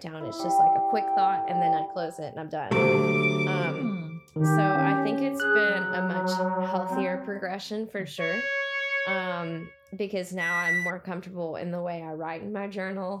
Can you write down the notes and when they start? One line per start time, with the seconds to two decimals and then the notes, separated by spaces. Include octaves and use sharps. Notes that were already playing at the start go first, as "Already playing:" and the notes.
0.20 E4
0.39 G3
0.57 D5
0.96 G5
1.13 A3
1.44 G3
2.71 D3 F#3 A3 G4 C5 D6
4.36 D#3 G4
4.75 C#4
5.40 G#4 F#6
5.61 F#3
6.91 C4
8.20 C#5
10.39 B6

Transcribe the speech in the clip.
down, it's just like a quick thought, and then I close it and I'm done. Um, Hmm. So I think it's been a much healthier progression for sure. Um, because now I'm more comfortable in the way I write in my journal.